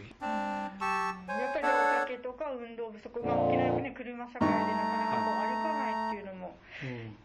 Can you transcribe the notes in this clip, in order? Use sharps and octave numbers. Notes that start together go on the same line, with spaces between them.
C4 D4
G4 A5 C#6 E6
C5 C#5 G#5
D4 A4 C#5 F#5
F2 A#2 D3
G2 A3 D#4 A#5 C#6